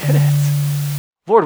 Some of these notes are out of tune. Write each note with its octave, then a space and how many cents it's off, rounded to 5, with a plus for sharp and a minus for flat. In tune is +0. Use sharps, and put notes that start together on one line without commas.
D3 -30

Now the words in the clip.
get it? Lord,